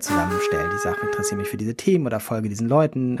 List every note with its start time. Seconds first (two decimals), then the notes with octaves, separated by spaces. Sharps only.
0.08 D4
0.29 G#4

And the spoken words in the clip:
zusammenstellt. Ich sage, ich interessiere mich für diese Themen oder folge diesen Leuten.